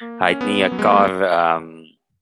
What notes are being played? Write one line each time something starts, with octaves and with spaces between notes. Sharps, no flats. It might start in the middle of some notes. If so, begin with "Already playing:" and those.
Already playing: A#3
C#4
B3
F#3
G#3
A#3